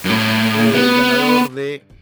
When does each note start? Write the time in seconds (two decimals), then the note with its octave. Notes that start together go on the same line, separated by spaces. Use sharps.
0.05 F#2
0.10 A2
0.74 B3